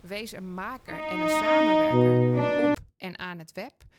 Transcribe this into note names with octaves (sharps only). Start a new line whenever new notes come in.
D#4
B2
D4